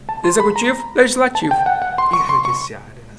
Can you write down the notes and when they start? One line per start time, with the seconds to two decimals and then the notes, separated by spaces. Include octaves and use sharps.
0.09 A5
0.24 C6
0.40 B5
0.56 A#5
1.35 A5
1.51 G5
1.66 F#5
1.82 F#5
1.98 C6
2.13 C#6
2.29 C6
2.45 C#6